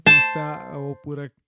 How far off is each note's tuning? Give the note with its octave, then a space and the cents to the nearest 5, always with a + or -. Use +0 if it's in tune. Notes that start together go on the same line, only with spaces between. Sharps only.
C5 +0 A5 +0